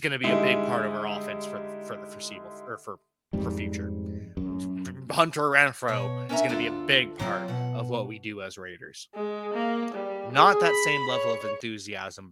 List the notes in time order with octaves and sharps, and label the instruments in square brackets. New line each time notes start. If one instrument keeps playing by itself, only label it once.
[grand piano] D3 G3 G#3 D#4 E4
[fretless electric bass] F2 G#2 G3
F#2
[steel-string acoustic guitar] B2 C#5
C#4 D4 A#4 D5 E5 A#5
D2 D4 F4 A4
F#3 G3 A#3 C4 C#4 F4
B2 F#5
[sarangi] G#3
A#3
G3
G#4
B5
C#5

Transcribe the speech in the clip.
going to be a big part of our offense for the for the foreseeable or for for future. Hunter Renfrow is going to be a big part of what we do as Raiders. Not that same level of enthusiasm